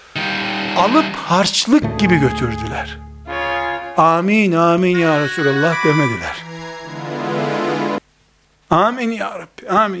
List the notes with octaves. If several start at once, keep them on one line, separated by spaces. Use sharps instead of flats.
D#3 G3
D2 A2 A3 G#4
C#3 F4 C#5
F#4 G#6 A#6
B5 D6
E3 A#5 G#6 C7
D3 G#3 B3 E4 F4